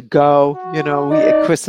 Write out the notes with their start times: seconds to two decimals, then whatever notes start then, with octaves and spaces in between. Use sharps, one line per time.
0.54 F#4
1.10 D#4 D5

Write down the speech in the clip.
go you know we, chris